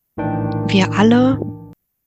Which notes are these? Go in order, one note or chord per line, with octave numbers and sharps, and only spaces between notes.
A#1 A2 D#3 E3 D4 G5